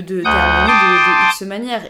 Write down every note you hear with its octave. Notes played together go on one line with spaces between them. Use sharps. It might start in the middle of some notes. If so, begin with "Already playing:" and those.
D2 F#5 D#6 G6
G5 A5 C6 D6 D#6